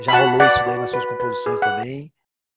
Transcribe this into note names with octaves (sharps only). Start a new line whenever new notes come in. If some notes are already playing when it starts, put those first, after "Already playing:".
Already playing: B4
B5
F#4 F#5 A5
B4 D5 F#5
F#4
B4
B4
G#4
F#5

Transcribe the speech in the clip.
Já rolou isso daí nas suas composições também?